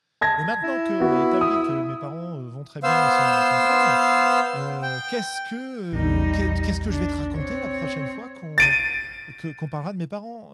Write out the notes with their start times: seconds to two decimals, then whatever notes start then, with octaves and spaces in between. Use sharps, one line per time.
0.21 A5 G#6 A#6
0.63 E4
1.00 B3 F#4
1.41 D#6
2.83 B3 C5 F5 E6
4.83 G5
5.93 A#1 E2 G3 D#4
6.90 D4
7.36 C4 C#5
8.58 A6 D7 D#7